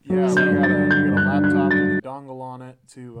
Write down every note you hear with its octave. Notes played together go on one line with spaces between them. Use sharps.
F#3
D3
G6
G2
A6
D3
D3 G6
G2
F#6
D3
F#6
F#3
D3 A6